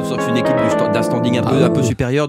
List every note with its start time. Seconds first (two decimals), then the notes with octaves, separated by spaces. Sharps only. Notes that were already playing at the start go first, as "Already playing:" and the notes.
Already playing: E3 G#3 C4 C5
0.18 G#3 C#4 C#5
0.45 E3 D#4 D#5
0.57 E4 E5
0.71 A3 D4 D5
0.98 F3
1.24 G#2
1.51 A3